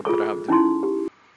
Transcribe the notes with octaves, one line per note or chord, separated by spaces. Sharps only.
F4 G#4 A4 C#6
C#4 D#4 E4 C6
G4